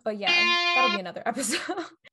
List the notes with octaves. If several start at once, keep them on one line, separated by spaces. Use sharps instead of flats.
F4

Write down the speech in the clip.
But yeah, that'll be another episode